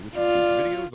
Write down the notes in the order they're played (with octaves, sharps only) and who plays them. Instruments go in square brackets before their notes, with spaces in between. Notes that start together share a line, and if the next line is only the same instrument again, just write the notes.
[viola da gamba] F4 [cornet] D5